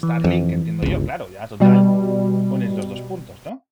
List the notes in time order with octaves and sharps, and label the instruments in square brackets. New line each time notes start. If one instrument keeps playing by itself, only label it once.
[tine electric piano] E3
[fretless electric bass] F2
G1 C#2
[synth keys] B2 G3